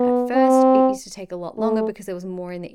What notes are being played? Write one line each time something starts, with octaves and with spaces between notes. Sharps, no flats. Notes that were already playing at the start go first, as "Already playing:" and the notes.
Already playing: B3
C4
A3